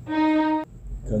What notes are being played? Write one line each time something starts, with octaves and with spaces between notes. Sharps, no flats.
D#4